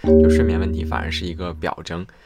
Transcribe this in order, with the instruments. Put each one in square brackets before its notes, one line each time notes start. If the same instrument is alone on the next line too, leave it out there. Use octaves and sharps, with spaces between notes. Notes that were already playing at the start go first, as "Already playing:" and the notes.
[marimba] D#2 A#3 G4 C#5